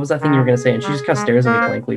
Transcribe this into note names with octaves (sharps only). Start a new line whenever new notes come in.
D#3 D4
G#4
G3
G#3
A#3 A#4
C5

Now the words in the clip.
was that thing you were gonna say? And she just kind of stares at me blankly